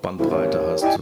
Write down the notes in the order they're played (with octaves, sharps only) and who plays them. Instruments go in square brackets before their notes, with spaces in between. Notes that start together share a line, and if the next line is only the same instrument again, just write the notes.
[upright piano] G1 [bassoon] D2 [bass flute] E4
[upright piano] G#1 [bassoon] D#2 [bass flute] C#5
[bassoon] G3 [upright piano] E4 D#5 G#5 [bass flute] G4 [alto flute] G5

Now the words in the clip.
Bandbreite hast,